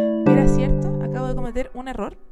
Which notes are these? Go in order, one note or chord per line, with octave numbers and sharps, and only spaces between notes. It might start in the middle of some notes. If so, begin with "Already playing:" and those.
Already playing: A3 E4 D5
D3 G3 D4 G4 C5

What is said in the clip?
¿era cierto? Acabo de cometer un error